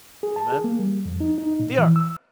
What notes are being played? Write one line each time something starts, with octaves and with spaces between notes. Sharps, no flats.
G#4
A5
G#4
A#3
G3
F2
D#4
D#4
A#2
E3
E6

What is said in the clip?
你们第二，